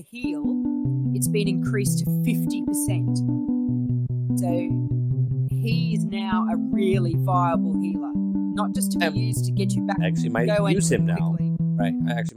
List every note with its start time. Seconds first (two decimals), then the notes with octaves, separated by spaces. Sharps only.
0.24 D4
0.44 B3
0.65 D4
0.85 C3
1.05 B3
1.26 E3
1.46 B3
1.66 C3
1.86 E3
2.07 E3
2.27 B3
2.47 D4
2.67 D4
2.88 B2
3.08 B3
3.28 D4
3.48 B3
3.68 B2
3.89 B2
4.09 B2
4.30 B3
4.50 D4
4.70 B2
4.91 B2
5.11 C3
5.31 C3
5.51 C3
5.71 E3
5.92 A3
6.12 A3
6.32 A3
6.53 C4
6.73 A3
6.93 C3
7.13 C3
7.34 C4
7.54 G3
7.74 D4
7.95 D4
8.15 G3
8.35 D4
8.55 G3
8.75 G3
8.96 D4
9.16 B2
9.36 B2
9.57 G3
9.77 D4
9.98 E3
10.17 B3
10.38 E3
10.58 E3
10.78 E3
10.99 E3
11.19 E3
11.39 E3
11.59 E3
11.80 B3
12.00 E3